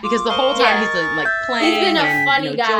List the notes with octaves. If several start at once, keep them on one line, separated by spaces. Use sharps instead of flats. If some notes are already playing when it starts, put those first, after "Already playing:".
F4 D6
A#4 C5 D#5 F5 C#6 G7
D#5 G#5 A6
E5 G6
G#4 F5 G5
D#5 G5 G#5 B6